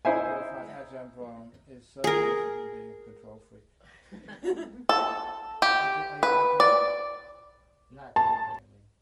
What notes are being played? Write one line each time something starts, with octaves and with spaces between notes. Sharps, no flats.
D#4 E4 C5 E5 G#5
G#4 A#4
A4
G4
B4
D5
A5